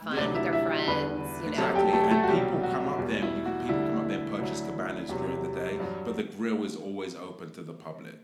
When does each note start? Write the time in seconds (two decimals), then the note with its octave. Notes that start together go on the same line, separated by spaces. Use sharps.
0.17 D2 C3 F#3 D4 D5
0.35 E4 E5
0.53 E4 E5
0.87 E2 D3 G3 B4 B5
1.58 C2 C3 F#3 A4 A5
1.75 G4 G5
1.93 A3 A4
2.04 G4
2.11 A3 A4
2.23 F#4
2.28 C2 B2 F#3 G3 G4
2.63 F#4
2.99 E2 B2 G3
3.22 E4
3.46 F#4
3.69 D2 D3 G3 E4
4.39 D2 D3 F#3
5.09 E2 C3 F#3
5.80 G2 F#3